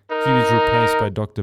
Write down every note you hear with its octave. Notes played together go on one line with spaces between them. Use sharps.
D#4 A#4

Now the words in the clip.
he was replaced by Dr.